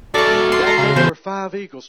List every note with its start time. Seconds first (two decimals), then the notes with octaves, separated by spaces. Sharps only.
0.14 D4 F#4 A4 D5 E5 C#6
0.52 C6
0.66 A4 A#5
0.78 C#3 F5
0.96 E2 C5